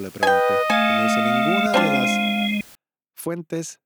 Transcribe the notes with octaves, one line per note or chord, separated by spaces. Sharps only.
B4 D#5 G5 G#5
A3 F5 G#5
G#3 C4 D4 F4